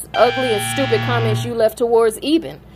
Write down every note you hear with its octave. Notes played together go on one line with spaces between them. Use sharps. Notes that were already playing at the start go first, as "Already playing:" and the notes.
A#2 G5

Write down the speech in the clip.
ugly and stupid comments you left towards Eben.